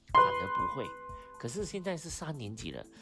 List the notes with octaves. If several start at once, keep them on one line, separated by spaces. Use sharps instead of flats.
B4 C6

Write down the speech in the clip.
反而不会。可是现在是三年级了，